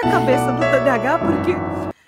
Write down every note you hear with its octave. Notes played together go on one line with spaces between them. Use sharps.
B1 B2 A3 E4 F#5 A5
D5 F#5
C#5 E5
G#1 F#2 E3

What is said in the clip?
é a cabeça do TDAH, porque